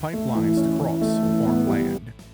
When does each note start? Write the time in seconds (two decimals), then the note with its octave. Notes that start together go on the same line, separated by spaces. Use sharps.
0.13 A3
0.35 E3
0.57 C#4
0.79 E3
1.01 A3
1.23 E3
1.45 B3
1.67 G3